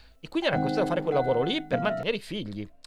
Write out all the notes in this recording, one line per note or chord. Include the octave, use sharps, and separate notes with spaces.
G5
D#3 G#3 C4 F#5
F#5
B2 F#3 A#3 C#4 F5
E5